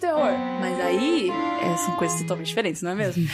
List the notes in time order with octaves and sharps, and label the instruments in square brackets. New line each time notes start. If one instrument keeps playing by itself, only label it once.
[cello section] F#3 B3 [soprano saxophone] C4
[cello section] B3 C#4 A4
[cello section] D4 E4 F5 [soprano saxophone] F4
[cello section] E3 G#4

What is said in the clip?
terror? Mas aí, é, são coisas totalmente diferentes, não é mesmo?